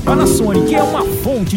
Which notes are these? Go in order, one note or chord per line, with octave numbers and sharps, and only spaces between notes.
D#3 G3 A#3 C4 F#4 D#5
C#4 F4 G4
A3 C4 D#4 A4
G#4 B4 G5 G#5
G4